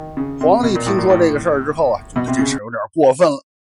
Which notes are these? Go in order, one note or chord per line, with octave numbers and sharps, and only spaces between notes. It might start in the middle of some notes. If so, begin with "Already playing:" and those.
Already playing: D#3
C#3
C3
B2
A#2
A2
A#2
A2
B2
C3
C#3